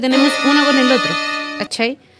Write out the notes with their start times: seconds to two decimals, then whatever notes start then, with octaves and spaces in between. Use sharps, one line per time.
0.11 D4 D#5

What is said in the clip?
tenemos uno con el otro. ¿Cachai?